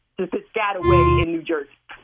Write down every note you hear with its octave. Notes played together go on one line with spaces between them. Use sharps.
D#2 B2 F4